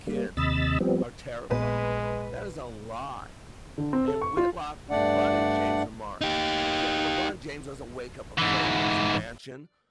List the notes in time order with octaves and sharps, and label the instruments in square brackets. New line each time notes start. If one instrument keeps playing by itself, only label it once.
[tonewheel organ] G3 A#3
D#2 C3 D#5 B5 E6 A6
F3 G3 B3 C4
[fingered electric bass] A#1 A#2 B3 [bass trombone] G#3 [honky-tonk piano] B4
[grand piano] D3
C4
A4
C#6
F4
[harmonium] G2 A3 D4 D5 F#5
[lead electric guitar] D#4 G4
[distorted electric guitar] G#2 E3